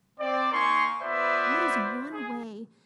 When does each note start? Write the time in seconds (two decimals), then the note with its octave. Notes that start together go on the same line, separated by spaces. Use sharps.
0.20 C4 D5
0.52 A#3 D#4 A#4 G#5 C6 C#6
1.02 B3 F4 B4 C5 D5 E5
2.13 G#4